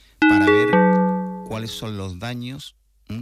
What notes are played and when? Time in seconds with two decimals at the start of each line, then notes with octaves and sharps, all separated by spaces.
0.22 D#4
0.47 G#4
0.73 F#3